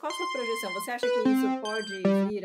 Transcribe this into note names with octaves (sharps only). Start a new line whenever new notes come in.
C6
B4
C4
G6
G3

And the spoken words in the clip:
Qual a sua projeção? Você acha que isso pode vir